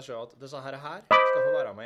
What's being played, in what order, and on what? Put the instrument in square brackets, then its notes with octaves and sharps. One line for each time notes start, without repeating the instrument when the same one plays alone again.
[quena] C5 [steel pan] D#5 B5 D6